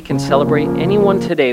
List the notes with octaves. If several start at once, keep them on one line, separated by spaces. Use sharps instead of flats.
C#3
F3 A#3
C#3
F3 A#3
C#3
F3 A#3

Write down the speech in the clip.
can celebrate? Anyone today